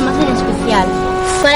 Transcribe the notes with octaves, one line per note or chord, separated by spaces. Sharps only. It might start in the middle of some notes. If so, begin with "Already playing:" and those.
Already playing: F#2 C#3 F3 A#3 C#4 F#4
F#4